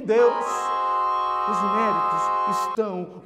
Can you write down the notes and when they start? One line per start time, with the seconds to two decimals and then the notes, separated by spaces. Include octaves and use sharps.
0.17 C4 A#4 C#5 D#5 G#5 B5
0.46 F#4 G#4 C5 D#5 C#6 E6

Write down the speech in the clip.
Deus, os méritos estão